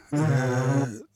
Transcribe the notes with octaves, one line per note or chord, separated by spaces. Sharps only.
D3
D#3
C#3
C3
B2
C3
C#3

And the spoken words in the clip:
Eh,